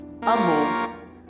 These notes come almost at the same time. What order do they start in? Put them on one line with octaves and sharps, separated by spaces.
A#3 A#4 F4 G4 C#5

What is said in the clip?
amou.